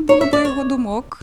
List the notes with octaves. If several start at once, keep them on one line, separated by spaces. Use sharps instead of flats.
C#5
E5
D5
C#5